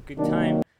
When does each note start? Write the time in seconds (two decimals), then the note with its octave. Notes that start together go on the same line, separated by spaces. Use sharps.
0.17 C3 D#3 F#3 A#3 D4